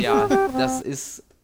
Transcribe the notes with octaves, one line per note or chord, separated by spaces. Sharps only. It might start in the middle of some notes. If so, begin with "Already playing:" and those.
G#4
G4
C#4
C4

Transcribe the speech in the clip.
Ja, das ist,